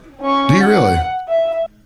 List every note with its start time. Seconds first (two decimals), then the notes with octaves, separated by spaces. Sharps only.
0.21 C#4 C#6
0.62 F#5
1.29 E5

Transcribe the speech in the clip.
Do you really?